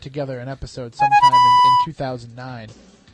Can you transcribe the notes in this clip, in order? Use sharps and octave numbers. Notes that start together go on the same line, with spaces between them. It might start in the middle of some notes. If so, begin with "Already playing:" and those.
G#5
G#5
B5
B5